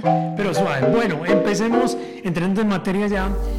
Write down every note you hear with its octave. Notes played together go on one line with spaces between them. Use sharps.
E3 D#4 C5 E5 F#5 G5
B4 D5 G5
B3 C4 G4 G#4 A#4 D#5
C#4 E4 A#4 B4 D#5
C4 E4 F#4 A#4 F5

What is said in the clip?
Pero suave. Bueno, empecemos entrando en materia ya.